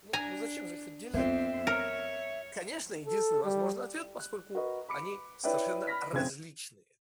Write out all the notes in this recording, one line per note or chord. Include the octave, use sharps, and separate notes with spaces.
D4 G#5 A#5
F2 B3 C4 E5
A#4 C#5
A4
G3
F#6
F#4 A#4 B4 D#5
B5 D6 C#7
E4 B4 C#5 D5 E5 G5
B5 F6 A#6 B6
F1 C#3 C4 G#6